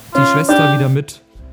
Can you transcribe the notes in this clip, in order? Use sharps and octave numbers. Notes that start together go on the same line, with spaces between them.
C#4 F4
D4 G4